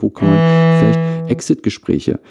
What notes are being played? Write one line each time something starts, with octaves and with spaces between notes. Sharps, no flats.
E3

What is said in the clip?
Wo kann man vielleicht Exit-Gespräche?